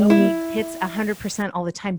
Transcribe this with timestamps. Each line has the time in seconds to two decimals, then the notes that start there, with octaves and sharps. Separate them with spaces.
0.10 E4